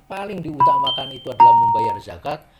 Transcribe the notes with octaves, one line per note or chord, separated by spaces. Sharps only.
B5
G7
A#5